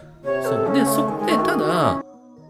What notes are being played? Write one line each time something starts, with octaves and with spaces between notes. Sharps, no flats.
C3 C#5
A4
C#3 C#4
A3
D#3 G#3
G#3
A3
F#4
G#4
F#4
E4
C#4